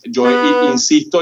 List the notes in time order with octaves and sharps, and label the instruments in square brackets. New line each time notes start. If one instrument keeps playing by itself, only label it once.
[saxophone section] B3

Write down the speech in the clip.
yo insisto